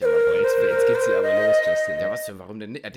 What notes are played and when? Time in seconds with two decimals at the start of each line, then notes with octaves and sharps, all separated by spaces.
0.02 C5
0.05 A#4
0.43 C5
0.69 A#4
0.95 C5
1.23 D#5
1.63 D#5